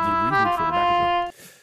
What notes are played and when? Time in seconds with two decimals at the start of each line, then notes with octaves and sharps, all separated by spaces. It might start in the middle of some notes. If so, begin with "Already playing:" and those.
Already playing: E4
0.31 G4
0.45 F4
0.57 E4
0.71 F4